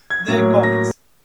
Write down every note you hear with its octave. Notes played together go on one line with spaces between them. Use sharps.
G#6
A2 F#3 A#3
A#6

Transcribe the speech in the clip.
de cómics.